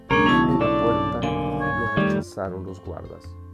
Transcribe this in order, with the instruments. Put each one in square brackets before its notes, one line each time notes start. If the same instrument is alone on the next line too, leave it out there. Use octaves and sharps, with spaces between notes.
[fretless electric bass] B1 C#3 [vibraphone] G#3 A#3 D4 [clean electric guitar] A#4 [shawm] C#5
[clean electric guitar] D#2 B2 [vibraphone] C#4 E4 A5
[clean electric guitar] D4 A4 [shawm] D5
[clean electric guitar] D3 A#3 [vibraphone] G#5
[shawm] C#5
[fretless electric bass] D#3 A3 [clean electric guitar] G3